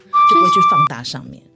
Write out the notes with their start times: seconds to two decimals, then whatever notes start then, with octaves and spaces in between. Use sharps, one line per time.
0.14 D6